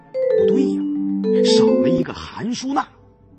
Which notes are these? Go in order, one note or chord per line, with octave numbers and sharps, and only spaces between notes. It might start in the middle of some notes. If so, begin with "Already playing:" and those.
C5
B4
A4
G3 G4
D4
D4
D4
G3
G3
B3 A4
B3 B4
A3 A4
B3
C4 F#4 C5
B3